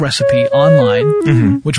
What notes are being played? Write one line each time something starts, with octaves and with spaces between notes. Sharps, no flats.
C#5
C#5
B4
G#4
E4
C#4